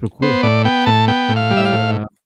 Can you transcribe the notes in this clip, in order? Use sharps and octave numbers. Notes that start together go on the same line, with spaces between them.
B3 C5
A2 D5
B3 G5
A2 A5
B3 G5
A2
F5
G3
E5
F5
A2